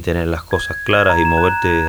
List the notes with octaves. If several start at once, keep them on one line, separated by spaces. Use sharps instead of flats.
G#6
G#6
A#5
E7
F#6
G#6